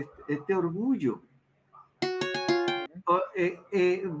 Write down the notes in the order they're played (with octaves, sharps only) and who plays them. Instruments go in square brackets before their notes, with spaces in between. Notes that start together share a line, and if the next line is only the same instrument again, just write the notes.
[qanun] F#4
C#5
G#5
F4
G5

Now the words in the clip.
este, orgullo, eh, eh,